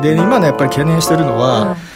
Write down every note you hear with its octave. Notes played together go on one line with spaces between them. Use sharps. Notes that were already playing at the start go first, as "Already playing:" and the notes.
Already playing: F3 A4
A2 B4 D5
F3
F3 A4 C#5
G#3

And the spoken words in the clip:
で、今ね、やっぱり懸念してるのは、はい。